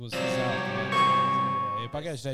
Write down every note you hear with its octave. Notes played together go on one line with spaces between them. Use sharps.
C2 F3 F#3 C4 G4 C#5 D5
E3 A#3 C4 C#6